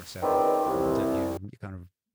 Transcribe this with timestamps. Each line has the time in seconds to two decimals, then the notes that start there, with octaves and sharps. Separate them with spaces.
0.22 C#2 D#3 B3 C4 D5
0.65 C2